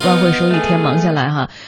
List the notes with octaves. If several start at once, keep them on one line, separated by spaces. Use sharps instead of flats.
B3 D#4 F4
A3 G#4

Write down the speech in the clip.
万慧说一天忙下来哈，